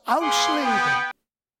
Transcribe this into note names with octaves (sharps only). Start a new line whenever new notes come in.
B3 G#4 F5 F#5 C6 D6
B3 G5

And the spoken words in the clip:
ausleben,